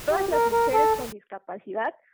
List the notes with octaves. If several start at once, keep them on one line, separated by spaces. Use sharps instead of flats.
G4
A#4
A#4
A4